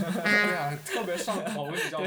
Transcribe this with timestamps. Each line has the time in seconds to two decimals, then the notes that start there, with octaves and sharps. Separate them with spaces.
0.25 G#3